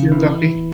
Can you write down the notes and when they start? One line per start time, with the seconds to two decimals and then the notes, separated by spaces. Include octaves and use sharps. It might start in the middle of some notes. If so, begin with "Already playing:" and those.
Already playing: C#3
0.12 E3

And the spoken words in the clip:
que es la fe?